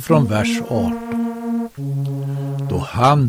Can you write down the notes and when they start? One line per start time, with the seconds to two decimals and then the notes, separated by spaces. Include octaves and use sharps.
0.09 A#3
1.77 C#3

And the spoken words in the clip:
från vers 18. Då han